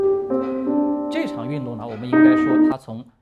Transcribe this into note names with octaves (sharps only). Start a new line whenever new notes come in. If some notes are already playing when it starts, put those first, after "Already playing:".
Already playing: G4
C4
D4
D#4
D#4